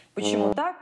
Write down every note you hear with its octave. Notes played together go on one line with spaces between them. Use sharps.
G#2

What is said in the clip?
Почему так?